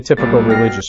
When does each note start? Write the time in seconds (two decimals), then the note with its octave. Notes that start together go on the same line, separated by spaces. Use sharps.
0.17 B1 A#2 G3 A#3 A6
0.48 B2 G5 F6 A#6 C7